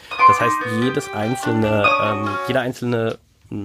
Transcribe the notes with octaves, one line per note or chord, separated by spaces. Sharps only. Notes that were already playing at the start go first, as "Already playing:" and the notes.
D#6
B3 C6 D6
D#4
B3
G4
G4
G4
D4
D4
C#4 C#6 D#6
F#4
C#4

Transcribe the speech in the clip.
Das heißt, jedes einzelne, ähm, jeder einzelne